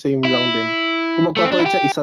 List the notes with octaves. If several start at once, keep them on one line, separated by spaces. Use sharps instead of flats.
E4
A3
C4
D4
E4
G4